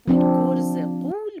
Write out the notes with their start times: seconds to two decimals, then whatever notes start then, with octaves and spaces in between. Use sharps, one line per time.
0.08 F3 C4 D4